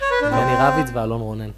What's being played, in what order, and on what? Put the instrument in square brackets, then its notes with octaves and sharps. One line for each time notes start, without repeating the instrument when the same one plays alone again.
[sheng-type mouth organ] C#5
B4
D4
C4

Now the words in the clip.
עם. יני רביץ ואלון רונן.